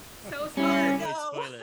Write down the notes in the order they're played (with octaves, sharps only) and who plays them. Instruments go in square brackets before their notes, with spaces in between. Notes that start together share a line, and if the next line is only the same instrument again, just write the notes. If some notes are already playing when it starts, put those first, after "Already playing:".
[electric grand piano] G3 E4 [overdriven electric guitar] C#4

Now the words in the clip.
So smart. Avoid spoilers.